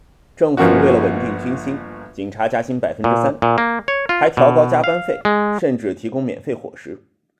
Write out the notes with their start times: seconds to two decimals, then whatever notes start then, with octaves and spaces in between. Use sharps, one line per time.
0.57 G1 F3 A#3 C#4 F#4
3.04 A#2
3.42 A#2
3.58 A#3
3.88 C#5
4.09 F4
4.37 B2
4.84 F5
5.25 G#3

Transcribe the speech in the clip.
政府为了稳定军心，警察加薪百分之三，还调高加班费。甚至提供免费伙食。